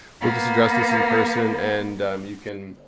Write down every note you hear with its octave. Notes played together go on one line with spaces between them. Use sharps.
A#3 B3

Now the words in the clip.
we'll just address this in person, and um, you can.